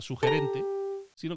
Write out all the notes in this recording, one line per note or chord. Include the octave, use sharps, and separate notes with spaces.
G4 A4 A#5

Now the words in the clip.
su gerente, sino